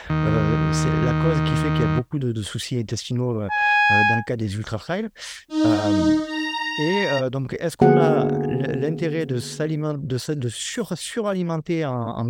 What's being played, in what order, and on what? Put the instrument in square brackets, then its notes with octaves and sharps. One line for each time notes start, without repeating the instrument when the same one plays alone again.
[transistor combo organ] D#2 D#3
[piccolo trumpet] G#5
[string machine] D#4
A#5
[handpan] D3 A#3 B3 F#4 G#4 F#5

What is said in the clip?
euh, la cause qui fait qu'il y a beaucoup de, de soucis intestinaux euh, dans le cas des ultra trails. Et euh, donc, est-ce qu'on a l'intérêt de s'alimenter, de, de sur, suralimenter en, en,